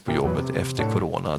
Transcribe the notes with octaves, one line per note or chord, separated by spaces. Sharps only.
A#2 G4 A#4 E5 G#5
E2 F#3 B4
C3
A2 D4 A4 C#5 F#5 A5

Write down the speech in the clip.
på jobbet efter corona.